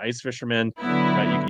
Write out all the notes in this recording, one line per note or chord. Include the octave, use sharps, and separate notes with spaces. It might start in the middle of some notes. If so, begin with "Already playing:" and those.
D3 F#3 B3 E4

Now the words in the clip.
ice fisherman, right? You could